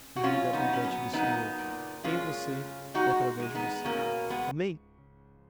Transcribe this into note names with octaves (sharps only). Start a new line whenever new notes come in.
F#4
F#3 C#4 F4
B3 D#4
F#3 C#4
B3
A#2 B3 D#4
A#2
G#3 C#4 F4
C#3
G#3 D#4 F#4
G#3
B3 D#4
B2 A#3 C#4
G#3 B3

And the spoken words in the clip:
vida abundante do Senhor em você e através de você. Amém?